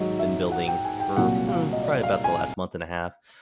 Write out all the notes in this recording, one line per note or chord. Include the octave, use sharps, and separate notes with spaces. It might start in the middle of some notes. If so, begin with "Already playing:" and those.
Already playing: G#2 D#3 F#3 D#5
E5
F#5
G5
G#5
G5
C2 A#2 F#3 F#5
F5
D#5
D5
F5
G#5